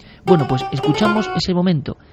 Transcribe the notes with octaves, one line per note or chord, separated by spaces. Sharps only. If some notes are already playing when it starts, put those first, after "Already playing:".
G4
F#4
G4
G4
G4
G#4
A4
F#4
F4
F#4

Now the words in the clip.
Bueno, pues escuchamos ese momento.